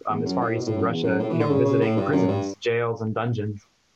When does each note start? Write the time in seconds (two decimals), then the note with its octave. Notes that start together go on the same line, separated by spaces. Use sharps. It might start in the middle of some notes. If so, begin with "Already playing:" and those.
0.09 E2
0.25 F#2
0.41 A2
0.57 B2
0.66 A2
0.77 F#2
0.87 E2
1.03 F#2
1.19 A2
1.29 E3
1.39 D3
1.50 C#3
1.65 C#3
1.81 A2
1.97 G2
2.12 F#2
2.27 G2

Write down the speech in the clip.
um, as far east as Russia, you know, visiting prisons, jails, and dungeons